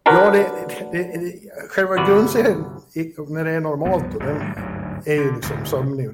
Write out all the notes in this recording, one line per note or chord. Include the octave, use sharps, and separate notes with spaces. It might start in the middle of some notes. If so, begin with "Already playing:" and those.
D3 F#3 A#4 B4
G1 C2 F#4 B4 D5
C#2 G2 F3 B3
G#1 C#2 G2 D3
A2 D#3 F#3 G3
G1 D2 G#2 F#3
D3
D1 D2 G#2 C3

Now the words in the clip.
Ja, det, det, det, själva grundserien, när det är normalt, då, den är ju liksom sömnig.